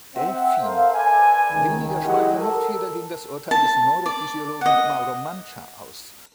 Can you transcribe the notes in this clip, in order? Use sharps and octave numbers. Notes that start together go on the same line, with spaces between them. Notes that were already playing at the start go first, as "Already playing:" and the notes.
C4 E5 F#5
A4 A#4 C5 E5 F5
A4 B4 D5 G#5
C#2 D#3
F#3 G#3 E4 G4 D#5 F#5
A4 A#4
A5
D5
D#5 F#5